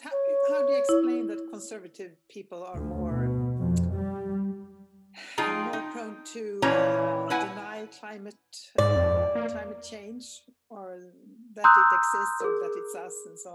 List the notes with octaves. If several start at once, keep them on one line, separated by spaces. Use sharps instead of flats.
C#5
E4
D2
B2
F2
G3
F3 D#4 F4 G#4 G5 A#5
D#4
A#2 E3 C#4 C#5 A#5
E4 B4 F#5 G#5
G#2 D5
F2
A#3
A#5 C6 D#6 E6 F#6 G6
G#4 A#4